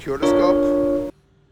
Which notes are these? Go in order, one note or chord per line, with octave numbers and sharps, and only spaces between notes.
D4 F4 A#4 C#5